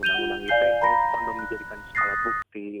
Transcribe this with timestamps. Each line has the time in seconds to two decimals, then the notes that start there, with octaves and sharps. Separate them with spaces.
0.03 G6 D#7 F7 G7
0.14 F4 F#5
0.48 D5 F5 G#5 G6 C7 G7
0.82 A#5 B5 A#6
1.39 F#6
1.95 D#6 F#6 A6 A#6 C7